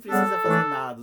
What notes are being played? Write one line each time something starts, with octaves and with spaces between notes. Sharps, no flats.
C#3 G3 B3 D4 A4
A2 E3 A3 D4